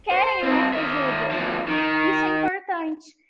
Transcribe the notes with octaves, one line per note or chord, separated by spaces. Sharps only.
C5
G2 C4
D#2 E5
D2 F3
D#3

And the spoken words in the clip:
querem a nossa ajuda. Isso é importante.